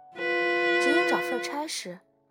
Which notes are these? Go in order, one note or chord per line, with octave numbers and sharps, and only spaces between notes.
F4 B4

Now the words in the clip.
只有找份差事，